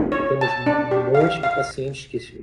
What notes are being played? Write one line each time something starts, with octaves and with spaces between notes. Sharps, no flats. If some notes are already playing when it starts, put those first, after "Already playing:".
C#5
A5
D4
G4
F5
F5